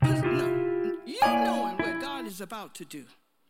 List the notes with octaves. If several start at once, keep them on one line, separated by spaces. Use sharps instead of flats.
C3 D#4
E4 F4 G4
A#3 E4 C#5 D5 G#5
E4